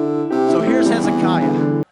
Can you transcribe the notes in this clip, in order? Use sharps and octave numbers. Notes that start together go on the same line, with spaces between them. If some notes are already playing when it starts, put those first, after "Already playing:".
Already playing: D3 E4
C3 G4
E4
A2
C4
E2 G3
E3
E3
E2 D3
D3